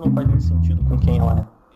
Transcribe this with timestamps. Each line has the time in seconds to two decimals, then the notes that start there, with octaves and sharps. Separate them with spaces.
0.05 C3 G#3 C4 C#4
0.25 C#2 G#2 B2 D3
0.43 E2
0.81 C2
1.01 G#1 D#2 C3 E3